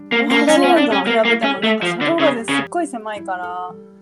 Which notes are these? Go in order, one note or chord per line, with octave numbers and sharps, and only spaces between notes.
A#3
A#3
C#4
C#4
D4
C#4
A#3
A#3
C#4
A3
F3
D3
C#3
C#3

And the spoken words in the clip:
オーストラリアと比べてもなんか車道がすっごい狭いから